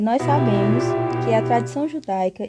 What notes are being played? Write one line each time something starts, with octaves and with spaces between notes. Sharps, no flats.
B2 E4
G4
E4
G4
E4
A#2 G4
E4
G4
E4
G4
B2 E4
G4
E4
G4
E4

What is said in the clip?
nós sabemos que a tradição judaica